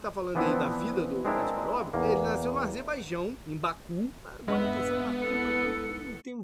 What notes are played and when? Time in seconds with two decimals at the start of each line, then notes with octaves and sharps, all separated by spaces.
0.35 E3 F3 B3 C4 D4 E4
1.25 G#3 C4 D4 E4 A#4
1.93 E2 A#3
4.48 G2 G#3 B3 B4 E5 F#5
5.21 C2 A4 C#7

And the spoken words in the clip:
tá falando aí da vida do Kasparov, ele nasceu no Azerbaijão, em Baku. Agora pensando, Baku, Baku tem, tem